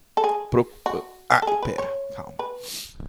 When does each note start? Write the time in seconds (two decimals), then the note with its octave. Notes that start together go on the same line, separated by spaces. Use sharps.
0.17 A4
0.24 G#4
0.86 F#4
1.42 A4
1.47 G#4
1.62 B4
1.78 C#5
2.39 B4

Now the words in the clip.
Pro... Ah, pera. Calma.